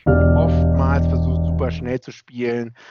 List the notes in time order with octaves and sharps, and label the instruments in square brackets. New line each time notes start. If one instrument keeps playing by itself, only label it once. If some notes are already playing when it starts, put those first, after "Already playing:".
[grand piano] E1 B2 G4 D5 F5 F6